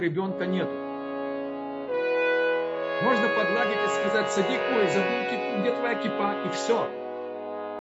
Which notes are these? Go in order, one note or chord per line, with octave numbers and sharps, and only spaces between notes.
E2 C#3 G#3 C#4 G#4 C#5
E2 E3 G#3 F#4 B4
G#4 C#5
F#2 C#3 G#3 C#4
F#4 B4
C#3 G#3 C#4
F#4 B4
G#2 G#3 B3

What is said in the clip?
ребенка нету. Можно погладить и сказать, садик мой, забыл кипу, где твоя кипа, и все.